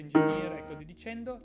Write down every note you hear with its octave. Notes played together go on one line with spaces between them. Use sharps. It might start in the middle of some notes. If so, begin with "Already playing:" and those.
D#3